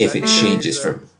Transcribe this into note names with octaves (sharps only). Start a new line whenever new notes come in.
A3